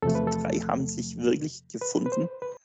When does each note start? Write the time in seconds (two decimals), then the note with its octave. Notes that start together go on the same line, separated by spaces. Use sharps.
0.02 E2 C3 F3 A3 A4
0.15 B4
0.27 A4
1.81 B4
2.06 B4
2.12 C5
2.42 B4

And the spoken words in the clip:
Die drei haben sich wirklich gefunden.